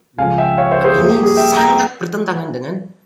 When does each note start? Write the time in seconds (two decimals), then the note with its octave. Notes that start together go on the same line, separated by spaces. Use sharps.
0.18 C#2 C#3 F3 F5 G#5
0.38 E5 G5
0.58 C#5 F5
0.71 C5 E5
0.84 G#4 C5
0.98 G2 F3 A#3 G#4
1.10 G4
1.23 G#4
1.37 E5 G5
1.56 G5 A#5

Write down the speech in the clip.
Hmm. Nah ini sangat bertentangan dengan